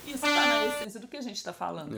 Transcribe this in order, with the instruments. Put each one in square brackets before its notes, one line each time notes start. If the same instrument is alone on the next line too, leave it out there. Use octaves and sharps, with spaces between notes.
[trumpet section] D4